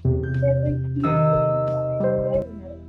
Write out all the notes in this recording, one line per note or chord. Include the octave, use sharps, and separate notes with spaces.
E2 C3
G6
C3 D#3 D#5 E6
G3 C5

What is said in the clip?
y se registren para el webinar.